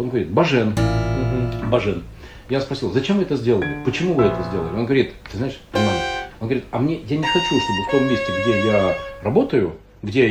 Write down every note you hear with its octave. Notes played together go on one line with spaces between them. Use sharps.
A1 A#2 E4 F4
D3 G#6 D7
A#1 B4 E5 E6
F4 G4 C5 F#5 G5
A#5
C#5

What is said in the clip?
Он говорит, Бажен. Бажен. Я спросил, зачем вы это сделали? Почему вы это сделали? Он говорит, ты знаешь, внимание, он говорит, а мне, я не хочу, чтобы в том месте, где я работаю, где